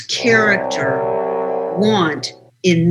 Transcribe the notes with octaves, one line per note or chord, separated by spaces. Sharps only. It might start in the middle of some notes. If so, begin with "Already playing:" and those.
C2 F#3